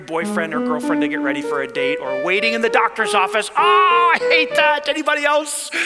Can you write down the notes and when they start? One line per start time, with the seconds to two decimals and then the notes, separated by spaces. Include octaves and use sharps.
0.21 G#3
0.53 B3
0.83 D4
1.14 D4
1.44 A#4
1.76 B4
2.05 D5
2.37 D5
2.67 A#4
2.98 G#4
3.58 G#4
3.90 A#4
4.20 B4
4.50 D5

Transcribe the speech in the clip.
boyfriend or girlfriend to get ready for a date or waiting in the doctor's office. Oh, I hate that. Anybody else?